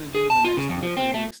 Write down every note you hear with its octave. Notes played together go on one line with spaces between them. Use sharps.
G#4
A5
F4
C#3
F2
F3
C4
A3